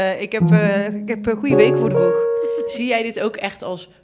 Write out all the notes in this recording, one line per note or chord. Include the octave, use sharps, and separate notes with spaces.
E3 F3
G#3
C#3 D4 F#4 G#4 C#5
A#4 C#5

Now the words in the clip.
ik heb, ik heb een goede week voor de boeg. Zie jij dit ook echt als